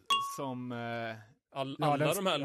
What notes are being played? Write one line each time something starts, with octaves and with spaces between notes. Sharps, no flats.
C#6 F7